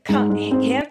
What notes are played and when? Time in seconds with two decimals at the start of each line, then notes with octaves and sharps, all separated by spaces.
0.09 G#2
0.30 G#3
0.51 C4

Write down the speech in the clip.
count, hand